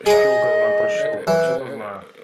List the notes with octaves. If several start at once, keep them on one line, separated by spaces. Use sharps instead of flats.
G#4 D#5 A#5
E3